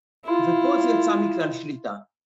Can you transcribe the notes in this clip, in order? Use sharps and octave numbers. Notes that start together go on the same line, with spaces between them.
E4 F4